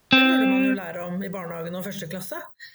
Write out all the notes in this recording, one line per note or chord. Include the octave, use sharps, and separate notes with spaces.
C4